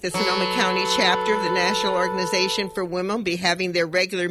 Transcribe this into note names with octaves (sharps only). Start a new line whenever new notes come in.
F#3 A4 B4